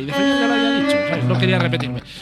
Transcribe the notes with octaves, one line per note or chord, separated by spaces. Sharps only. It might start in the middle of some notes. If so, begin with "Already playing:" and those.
C#4
D4
B2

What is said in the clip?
Y de fecar ya lo había dicho, ¿sabes? No quería repetirme.